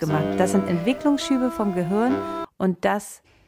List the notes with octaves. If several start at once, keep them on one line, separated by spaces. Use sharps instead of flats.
G2 D#4
F4
E4
D4
D#4
E4
F4
G2 E4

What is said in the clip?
gemacht. Das sind Entwicklungsschübe vom Gehirn und das